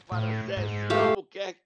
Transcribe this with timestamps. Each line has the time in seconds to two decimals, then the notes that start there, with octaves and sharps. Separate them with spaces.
0.12 A2
0.57 G#2
0.90 A3 G4 F5